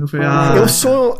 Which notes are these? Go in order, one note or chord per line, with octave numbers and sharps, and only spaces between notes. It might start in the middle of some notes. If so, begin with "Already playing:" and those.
E3
E3
A#3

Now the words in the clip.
Eu falei, ah. Eu sou.